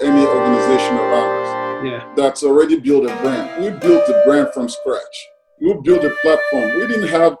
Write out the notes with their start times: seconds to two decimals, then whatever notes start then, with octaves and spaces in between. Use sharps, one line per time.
0.04 A#2 G3 D4 G4 C5 D5
3.08 A#3 B3 A#4
3.24 E4 E5 F5
3.82 C5 D5 D#5
5.90 D5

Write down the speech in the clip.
any organization around us. Yeah. That's already built a brand. We built the brand from scratch. We built a platform. We didn't have